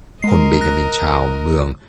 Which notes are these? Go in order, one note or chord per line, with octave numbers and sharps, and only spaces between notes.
G#3 A#4 D#5 C7
F#6 A#6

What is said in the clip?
คนเบยามินชาวเมือง